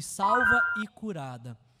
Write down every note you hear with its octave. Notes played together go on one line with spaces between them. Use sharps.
B5
D#6
F#6
G6
F6